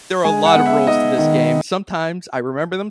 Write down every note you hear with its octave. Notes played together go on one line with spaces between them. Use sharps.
G#3 G#5
F#5
B3
E5
D#4 D#5
D#3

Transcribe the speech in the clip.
There are a lot of rules to this game. Sometimes I remember them.